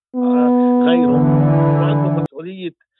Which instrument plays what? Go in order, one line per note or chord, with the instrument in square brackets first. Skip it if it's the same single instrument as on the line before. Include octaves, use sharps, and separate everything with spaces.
[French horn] B3
[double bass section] D3 E3